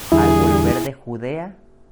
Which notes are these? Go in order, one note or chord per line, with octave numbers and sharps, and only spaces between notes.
E2 D3 G3 E4 G#4